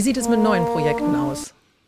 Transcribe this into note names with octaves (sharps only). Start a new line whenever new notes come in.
A#3
D4